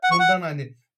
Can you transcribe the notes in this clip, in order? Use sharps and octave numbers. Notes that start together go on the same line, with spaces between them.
F#5
C#6
F#5